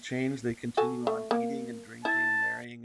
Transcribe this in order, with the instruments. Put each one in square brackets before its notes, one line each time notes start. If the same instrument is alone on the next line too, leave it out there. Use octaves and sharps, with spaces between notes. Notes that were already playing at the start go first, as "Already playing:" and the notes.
[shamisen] F#4 A4 G#5
A3
A#3
[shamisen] E4 [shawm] A5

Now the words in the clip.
changed. They continue on eating and drinking, marrying